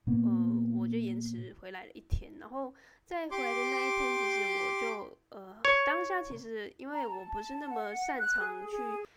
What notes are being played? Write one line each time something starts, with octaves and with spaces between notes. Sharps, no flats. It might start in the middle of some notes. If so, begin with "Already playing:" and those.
A#2 A#3 B3
G4 C6 D6
C#5
A#5
A5
A5
A5
F#5
F#6
G#4
G#4